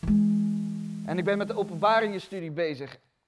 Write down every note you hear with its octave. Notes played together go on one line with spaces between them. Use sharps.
E3 G#3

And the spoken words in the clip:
En ik ben met de openbaringenstudie bezig.